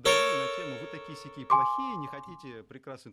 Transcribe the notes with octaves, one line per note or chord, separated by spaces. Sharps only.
A4 A#4 C#5
G#5 C6 D6